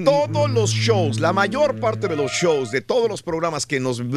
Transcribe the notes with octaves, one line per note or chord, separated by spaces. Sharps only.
A2
D#5 F5